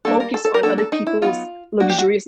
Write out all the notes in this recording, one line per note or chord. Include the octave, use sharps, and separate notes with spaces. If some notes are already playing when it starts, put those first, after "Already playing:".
G3 A#3 D4 A4
A#4
A4
A4
A#4
F#3 A#3 D4 A4
A4
D#4
E4
F#3 B3 D#4 F4
F3 A#3 D4 F#4
G4
F#4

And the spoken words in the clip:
focused on other people's luxurious